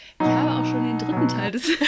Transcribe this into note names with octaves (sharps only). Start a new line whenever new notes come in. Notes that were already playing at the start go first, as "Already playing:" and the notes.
F#3 D#4
B2
B2 F#3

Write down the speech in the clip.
Ich habe auch schon den dritten Teil des,